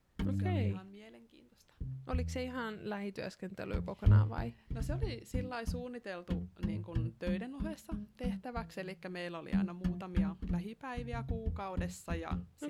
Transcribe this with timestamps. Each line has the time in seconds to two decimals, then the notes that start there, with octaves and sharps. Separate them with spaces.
0.19 G2
1.81 C3
2.13 E2
3.73 F2
4.06 G#2
4.38 A#2
4.70 C3
4.80 C#3
4.89 C3
5.03 A#2
5.34 G2
5.67 F2
6.30 F2
6.63 G#2
6.95 A#2
7.27 G3
7.60 G#3
7.92 G#3
8.24 G3
8.56 E3
9.52 G3
9.84 F3
10.16 G3
10.42 G3
10.49 F3
10.97 C#3
11.13 C3
11.29 F2
11.46 E2
11.77 F2
12.10 E2
12.31 F2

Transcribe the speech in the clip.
se oli ihan mielenkiintoista. Oliko se ihan lähityöskentely kokonaan vai? No se oli sillä suunniteltu niin kuin töiden ohessa tehtäväksi, eli meillä oli aina muutamia lähipäiviä kuukaudessa ja okay.